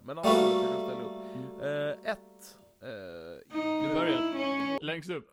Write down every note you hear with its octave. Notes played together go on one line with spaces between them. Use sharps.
G3 A3 A#3 F#4 B4
D#4
E4
C#4